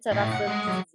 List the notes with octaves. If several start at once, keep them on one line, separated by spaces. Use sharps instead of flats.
A2
F#5
G#3
F#3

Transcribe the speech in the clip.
taraflarını siz